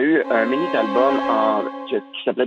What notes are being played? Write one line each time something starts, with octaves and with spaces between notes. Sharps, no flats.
C#4 C5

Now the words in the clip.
eu un mini-album en, qui, qui s'appelait